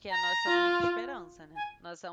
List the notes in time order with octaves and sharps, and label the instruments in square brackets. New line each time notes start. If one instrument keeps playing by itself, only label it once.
[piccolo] A#5
[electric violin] F4
[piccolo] G#5